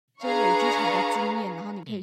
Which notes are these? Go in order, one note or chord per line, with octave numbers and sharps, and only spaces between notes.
D4 G#4 B4 F5 A#5 C#6